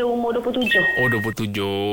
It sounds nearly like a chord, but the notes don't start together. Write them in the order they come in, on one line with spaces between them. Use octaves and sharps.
G7 E7 A#6